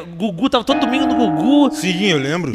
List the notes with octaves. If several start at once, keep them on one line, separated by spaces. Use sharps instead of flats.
D4 D#4 D#5 F5 F#5 G#5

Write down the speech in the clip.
Gugu tava todo domingo no Gugu. Sim, eu lembro.